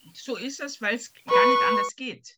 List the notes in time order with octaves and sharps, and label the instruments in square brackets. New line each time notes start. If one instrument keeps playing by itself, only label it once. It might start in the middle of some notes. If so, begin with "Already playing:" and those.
[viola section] B4 [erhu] C#6